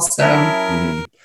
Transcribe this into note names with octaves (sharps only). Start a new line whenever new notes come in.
F#3 C#4 E4 A#4 E5 A5 D#6 G#6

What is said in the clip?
So, mm-hmm.